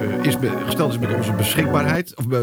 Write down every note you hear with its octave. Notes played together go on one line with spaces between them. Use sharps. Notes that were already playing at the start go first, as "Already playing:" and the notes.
Already playing: B2 F#3 B3 D4
F#4
B2 G#3 C#4 F#4
G#2 F3 A3 D4 G#4 B4
F#2 C#3 F#3 B3 D4 A4 C#5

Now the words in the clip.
is gesteld is met onze beschikbaarheid, of